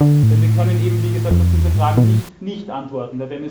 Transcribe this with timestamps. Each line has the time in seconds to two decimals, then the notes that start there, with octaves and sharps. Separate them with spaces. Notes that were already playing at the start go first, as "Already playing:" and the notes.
0.01 D3
0.23 A2
1.31 F2
1.54 E2
1.75 G#2
1.85 A2
1.89 G#2
1.97 B2
2.04 A2